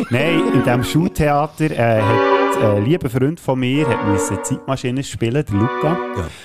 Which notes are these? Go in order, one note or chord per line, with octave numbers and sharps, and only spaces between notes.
A#3 C#4 F#4
C#4 G4 B4 D5
B3 D4 A#4 C#5
B3 F#4 B4 D5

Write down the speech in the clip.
Nein, in diesem Schultheater äh, hat ein lieber Freund von mir hat müssen Zeitmaschine spielen, der Luca. Ja.